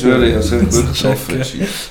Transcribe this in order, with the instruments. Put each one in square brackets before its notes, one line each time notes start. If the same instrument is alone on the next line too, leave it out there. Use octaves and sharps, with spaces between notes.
[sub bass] B1 [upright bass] E2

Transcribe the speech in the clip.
schwöre, ich habe es echt wirklich getroffen.